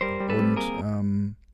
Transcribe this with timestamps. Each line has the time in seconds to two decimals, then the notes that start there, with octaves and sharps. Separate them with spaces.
0.01 G3 A#4 C5
0.20 G3
0.30 A4 B4
0.38 C4
0.56 A#3 G#4 A#4